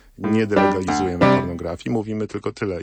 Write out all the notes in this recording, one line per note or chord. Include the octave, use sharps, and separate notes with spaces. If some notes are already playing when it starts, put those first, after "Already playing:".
A2
G3 D4 G4
D2
C3 G3 D4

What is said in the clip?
nie delegalizujemy pornografii, mówimy tylko tyle.